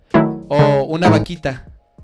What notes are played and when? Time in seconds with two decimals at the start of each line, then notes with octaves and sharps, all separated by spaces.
0.14 D#3 F#3 A3 E4
0.59 C#3 G#3
1.05 A2 E3 G#3 D#4